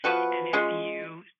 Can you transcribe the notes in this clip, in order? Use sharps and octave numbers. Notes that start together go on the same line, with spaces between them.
F3 B3 F#4 B4
G#3 C#4 F4